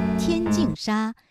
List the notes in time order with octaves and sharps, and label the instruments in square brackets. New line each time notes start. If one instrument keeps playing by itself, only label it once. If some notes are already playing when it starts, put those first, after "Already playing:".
Already playing: [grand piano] F#2 [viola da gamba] A3
[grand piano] G#2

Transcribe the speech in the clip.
《天净沙·